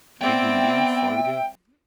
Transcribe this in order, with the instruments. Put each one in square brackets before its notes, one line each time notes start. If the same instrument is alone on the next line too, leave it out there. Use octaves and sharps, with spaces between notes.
[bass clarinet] B3 [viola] C4 D5 [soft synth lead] E5 [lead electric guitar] G5